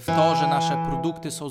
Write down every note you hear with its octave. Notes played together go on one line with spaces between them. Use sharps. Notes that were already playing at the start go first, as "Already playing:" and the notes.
E3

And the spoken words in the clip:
w to, że nasze produkty są